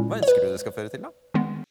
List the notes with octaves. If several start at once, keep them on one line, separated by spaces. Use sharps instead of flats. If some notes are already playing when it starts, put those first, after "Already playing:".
Already playing: A#2 G#3 C#4 E4
C#5
B4
D#3 G#3 B3